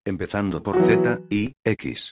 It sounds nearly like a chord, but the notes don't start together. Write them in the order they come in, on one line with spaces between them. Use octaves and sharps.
F#4 F#3 E3 B3